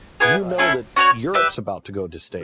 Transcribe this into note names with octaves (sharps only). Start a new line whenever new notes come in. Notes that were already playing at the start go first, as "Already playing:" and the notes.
B3 E4 G#4 B4
A3 C#4 E4 G#4
C#4 F#4 A4 C#5
G4 B4 E5